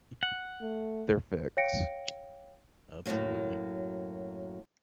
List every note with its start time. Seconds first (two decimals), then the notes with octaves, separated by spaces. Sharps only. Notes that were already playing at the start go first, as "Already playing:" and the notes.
0.23 F#5
0.62 A3
1.57 C#5 F5 G5 A#6 C#7 D7
3.06 F#2 A2 C3 F#3 A#3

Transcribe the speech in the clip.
their fix. Absolutely.